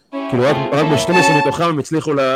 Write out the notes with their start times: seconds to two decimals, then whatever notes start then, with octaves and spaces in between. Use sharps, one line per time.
0.12 C#4 E4 G4
0.46 A3 C4 F4 G#4
0.80 A#3 C#4 E4 A4
1.13 C#4 F#4 A4 A5